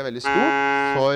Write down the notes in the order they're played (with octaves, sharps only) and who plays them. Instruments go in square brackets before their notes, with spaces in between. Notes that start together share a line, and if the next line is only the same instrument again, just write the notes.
[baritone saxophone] C#3